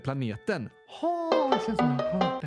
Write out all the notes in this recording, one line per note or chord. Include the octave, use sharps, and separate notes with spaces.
C5
A4
B3
D#5
C4